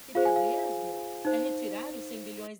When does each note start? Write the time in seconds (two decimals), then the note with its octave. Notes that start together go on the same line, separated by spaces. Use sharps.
0.15 F4 G#4 C5 F5
0.25 G#5
0.36 F5
1.25 D#4 C5